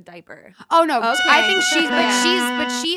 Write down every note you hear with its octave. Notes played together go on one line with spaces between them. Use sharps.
F#5
B3